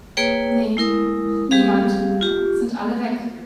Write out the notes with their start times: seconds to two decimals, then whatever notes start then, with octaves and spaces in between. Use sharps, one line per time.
0.17 A#3 G#4 B4 C#5 G5
0.77 G#3 E4 A#4 D#6
1.51 G3 G4 G#4 F5
2.21 F4 G4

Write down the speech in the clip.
nee, niemand, sind alle weg.